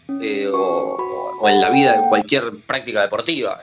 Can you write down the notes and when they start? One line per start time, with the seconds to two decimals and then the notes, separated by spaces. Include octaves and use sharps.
0.09 C#4
0.53 F#4 C#6
0.99 F#4 B5
1.43 A4 F#5
1.73 G5
1.89 A#3
2.04 F#5